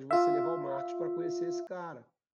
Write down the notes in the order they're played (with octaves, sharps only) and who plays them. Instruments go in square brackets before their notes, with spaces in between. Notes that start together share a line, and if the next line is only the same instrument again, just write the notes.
[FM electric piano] F4 E5